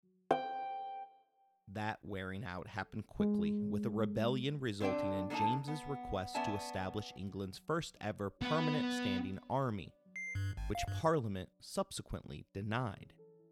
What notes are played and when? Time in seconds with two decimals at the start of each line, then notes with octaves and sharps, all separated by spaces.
0.31 G5
3.20 G#3
4.80 D3 C4 D4 D5 G5
5.30 D3 A#3 C4 D#4 A5
5.68 B3
6.35 B3 C#4 D5 E5 G#5 A5
8.42 B3 F#5
10.16 C7
10.35 G2
10.57 G#1
10.75 F5
10.88 G2